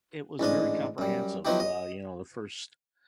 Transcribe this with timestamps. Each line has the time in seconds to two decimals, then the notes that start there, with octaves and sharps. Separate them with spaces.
0.40 A1 G#2 D4 D#5
0.98 F#2 G3
1.45 F3 F#3 B3 D#4 E4 G4
1.60 D#5